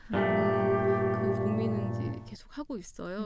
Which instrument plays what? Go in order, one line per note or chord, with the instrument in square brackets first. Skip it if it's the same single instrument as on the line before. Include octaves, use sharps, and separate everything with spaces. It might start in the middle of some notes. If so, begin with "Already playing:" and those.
[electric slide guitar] G2 A#2 A3 [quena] G4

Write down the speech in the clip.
음, 음, 그 고민은 이제 계속 하고 있어요.